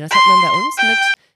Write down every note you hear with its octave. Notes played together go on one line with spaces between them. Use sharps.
C6
G5